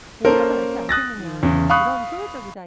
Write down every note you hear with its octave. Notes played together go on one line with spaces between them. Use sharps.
A#3 C#4 A4 A#4 C5
D#6 F#6 A6 A#6
E2 C#3
F5 B5 C#6 D#6 F#6